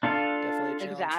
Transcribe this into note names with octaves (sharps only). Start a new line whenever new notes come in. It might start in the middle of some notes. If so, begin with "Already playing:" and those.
D4 F4 A4 F5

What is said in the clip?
definitely a challenge exactly.